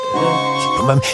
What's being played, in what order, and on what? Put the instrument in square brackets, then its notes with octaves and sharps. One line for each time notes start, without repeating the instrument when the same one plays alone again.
[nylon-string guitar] C#3 D#4 F#4 [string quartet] C#6